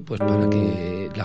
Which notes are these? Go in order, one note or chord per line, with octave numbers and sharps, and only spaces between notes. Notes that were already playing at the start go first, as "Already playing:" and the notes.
G#2 G3 G4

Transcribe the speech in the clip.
pues para que la